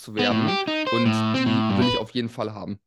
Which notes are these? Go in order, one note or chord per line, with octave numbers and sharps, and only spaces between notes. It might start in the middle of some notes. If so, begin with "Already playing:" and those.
B3
A2
G4
D#4
C5
A2
C4
A2
G2
B4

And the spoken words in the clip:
zu werben. Und die will ich auf jeden Fall haben.